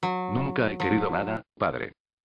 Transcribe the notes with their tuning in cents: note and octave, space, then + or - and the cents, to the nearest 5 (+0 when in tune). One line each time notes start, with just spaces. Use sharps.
F#3 -20
F#3 -45